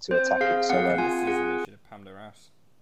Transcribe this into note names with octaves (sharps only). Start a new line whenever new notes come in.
C4 C5
G#4 F5
C4 F#5
F4 G#5
G#4 F#5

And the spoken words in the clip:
to attack it. So Even um, this season, they should have pammed their ass.